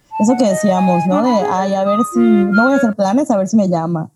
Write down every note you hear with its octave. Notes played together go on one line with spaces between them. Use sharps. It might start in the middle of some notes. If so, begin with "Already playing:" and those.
A5
F#5
D#5
G#5
D4
B5
G#4
D5
D#6
F4
F6
C#5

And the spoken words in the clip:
eso que decíamos, ¿no? De, ay, a ver si, no voy a hacer planes, a ver si me llama,